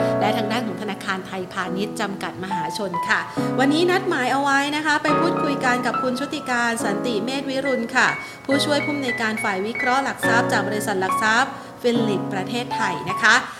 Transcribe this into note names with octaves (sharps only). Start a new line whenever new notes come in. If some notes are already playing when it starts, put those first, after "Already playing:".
Already playing: B2 F#3 A3 C#4 E5
F#5
E3 B3
A5
B5
C#3 G#3 B3
D#3 F#3 A3 C#4 D#6
D#6
D#6
E6
E3 G#3 C#4
B6
C#7
B2 G#3 B3 B6
C#7
B6
C#7
C#7
B6
B2 F#3 C#4 A6
C#6
C#3 G#3 B3
A5
B5
C#6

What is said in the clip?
และทางด้านของธนาคารไทยพาณิชย์จำกัดมหาชนค่ะวันนี้นัดหมายเอาไว้นะคะ ไปพูดคุยกันกับคุณชุติการสันติเมธวิรุณค่ะผู้ช่วยผู้อำนวยการฝ่ายวิเคราะห์หลักทรัพย์จากบริษัทหลักทรัพย์ฟิลิปประเทศไทยนะคะ